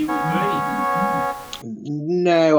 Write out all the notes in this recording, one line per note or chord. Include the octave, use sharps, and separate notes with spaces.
B3 C#4 C#5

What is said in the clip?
you agree? No,